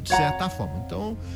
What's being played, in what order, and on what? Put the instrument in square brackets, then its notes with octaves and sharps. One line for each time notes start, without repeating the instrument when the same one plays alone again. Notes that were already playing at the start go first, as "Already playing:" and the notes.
[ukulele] C#5 F#5 A#5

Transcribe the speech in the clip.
de certa forma. Então,